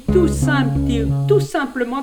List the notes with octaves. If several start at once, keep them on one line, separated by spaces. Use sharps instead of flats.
C#2 G#3
C#3 C4
C#2 C#4
C#3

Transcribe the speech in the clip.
tout, tout simplement